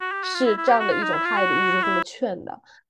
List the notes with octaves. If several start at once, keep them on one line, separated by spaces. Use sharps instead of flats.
F#4
G4
F#4
F4
E4
E4
G4
F#4
F4
D#4
E4
F4
F#4
E4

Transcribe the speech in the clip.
是这样的一种态度，一直是这么劝的。